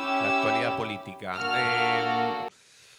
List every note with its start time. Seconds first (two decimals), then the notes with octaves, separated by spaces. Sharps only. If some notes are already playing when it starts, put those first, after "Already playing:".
Already playing: C#4 E4 G4 E6
1.36 A#3 D4 F#4 A4 F6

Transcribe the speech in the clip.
la actualidad política. Em,